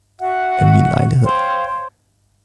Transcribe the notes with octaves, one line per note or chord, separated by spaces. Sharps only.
F#4 E5 F#5
C5 C#5 F5 G5